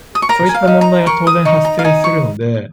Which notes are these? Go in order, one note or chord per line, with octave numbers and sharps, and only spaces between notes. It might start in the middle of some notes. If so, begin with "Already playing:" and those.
D#6
C#6
A#4 A#5
G#5
F5
D#4
A#5
A#4 C#6
D#6
D#4 C#6
A#5
F5
D#4 G#5
C#6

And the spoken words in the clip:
よそういった問題が当然発生するので、